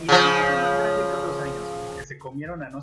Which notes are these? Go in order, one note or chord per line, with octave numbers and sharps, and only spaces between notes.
C#3 F3